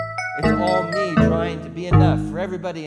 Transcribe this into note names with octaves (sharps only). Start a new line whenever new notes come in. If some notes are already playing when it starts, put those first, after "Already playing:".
Already playing: A1 E5
F#5
G#1 G#2 D#3 A3 E5
E5
D#5
E2 C#3 E3 A3
G#1 G#2 D#3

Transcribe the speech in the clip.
It's all me trying to be enough for everybody